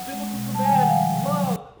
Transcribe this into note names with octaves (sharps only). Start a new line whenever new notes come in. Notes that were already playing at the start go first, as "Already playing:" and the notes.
Already playing: F#5
G#3
B2
G3 A5
G#5
D#3 G5
F#5
F3 F5
C3
F#3